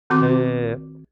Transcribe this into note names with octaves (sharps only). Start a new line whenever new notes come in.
D#3 C4 F#4 D6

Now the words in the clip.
eh,